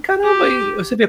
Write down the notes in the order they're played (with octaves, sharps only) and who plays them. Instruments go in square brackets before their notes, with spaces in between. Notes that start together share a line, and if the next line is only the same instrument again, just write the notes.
[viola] G4